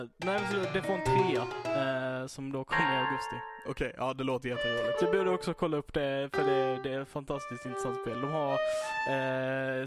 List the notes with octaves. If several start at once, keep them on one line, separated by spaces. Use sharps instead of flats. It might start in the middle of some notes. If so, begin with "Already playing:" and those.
G5
A#3
F4
D3
D#4
C3
F#4
F4
G#4
E4
A4 C5 C#5 F5 G5 A#5
D5
A4
G4
D5
G4
D5
D#5
A5